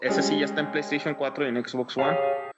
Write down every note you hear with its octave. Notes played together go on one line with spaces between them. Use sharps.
G3 G#3 C#4
G4 G#4 C#5 F5 A5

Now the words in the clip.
Ese sí ya está en PlayStation 4 y en Xbox One,